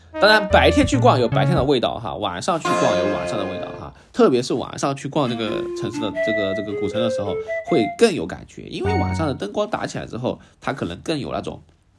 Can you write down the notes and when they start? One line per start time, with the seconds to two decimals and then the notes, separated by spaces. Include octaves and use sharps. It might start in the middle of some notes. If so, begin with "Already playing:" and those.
0.14 D#4
0.51 E2 D5
0.94 A#2 D4
1.32 C#3 C#4
2.65 F2 F4
5.27 A#3
5.46 F4
5.93 D4
6.14 E5
6.69 G#4
6.93 C5
7.25 A4
7.47 E5
7.66 F5
8.85 F#2 F#5 A#5 C#7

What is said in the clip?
当然，白天去逛有白天的味道哈，晚上去逛有晚上的味道哈。特别是晚上去逛这个城市的这个这个古城的时候，会更有感觉，因为晚上的灯光打起来之后，它可能更有那种。